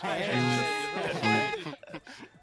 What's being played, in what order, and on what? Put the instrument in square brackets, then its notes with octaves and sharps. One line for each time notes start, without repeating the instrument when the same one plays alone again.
[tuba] B2 [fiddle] G#4
[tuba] A2 [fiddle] G#4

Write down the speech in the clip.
Ah, é? Ah, Edis, não, o Edis.